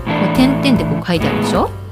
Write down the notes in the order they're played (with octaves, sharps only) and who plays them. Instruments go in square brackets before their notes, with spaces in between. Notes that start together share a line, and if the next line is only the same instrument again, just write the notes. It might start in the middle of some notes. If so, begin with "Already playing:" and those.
[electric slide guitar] A2 E3 A3 D4
A2 G#3 B3